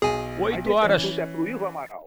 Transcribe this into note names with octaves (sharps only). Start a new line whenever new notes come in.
B1 G#4 G#5
E3 C#4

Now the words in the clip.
Mas 8 esse horas, é para o Ivo Amaral.